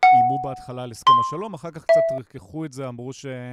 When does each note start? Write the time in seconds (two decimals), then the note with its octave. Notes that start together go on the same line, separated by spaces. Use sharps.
0.03 F#5
1.07 C6
1.89 E5